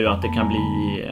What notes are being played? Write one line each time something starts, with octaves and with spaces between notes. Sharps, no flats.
F2 G#5 A#5
A#3 A5 B5
G3 G#5 A#5
D3 A5 B5